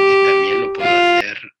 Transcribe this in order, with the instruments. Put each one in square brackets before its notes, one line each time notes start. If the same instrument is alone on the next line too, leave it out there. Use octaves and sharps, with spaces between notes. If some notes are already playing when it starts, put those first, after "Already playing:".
Already playing: [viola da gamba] G4
F4